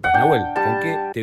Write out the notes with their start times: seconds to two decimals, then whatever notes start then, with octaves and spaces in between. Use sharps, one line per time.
0.04 F#5
0.13 D4 G5
0.56 G3 A5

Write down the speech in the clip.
Paz. Nahuel, ¿con qué te